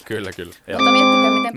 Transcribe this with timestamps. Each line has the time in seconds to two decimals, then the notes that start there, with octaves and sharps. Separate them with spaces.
0.79 G#3 C4 D6